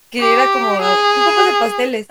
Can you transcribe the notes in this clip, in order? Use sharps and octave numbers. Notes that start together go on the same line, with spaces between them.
G4
G#4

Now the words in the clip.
Que era como, un papá de pasteles.